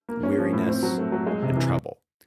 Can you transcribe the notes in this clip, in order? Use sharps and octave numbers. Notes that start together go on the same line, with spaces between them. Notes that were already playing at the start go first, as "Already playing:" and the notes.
A#3
C#4
F3
A2
C4
F#3
A3
F#3
G#3
C3
E3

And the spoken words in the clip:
weariness and trouble.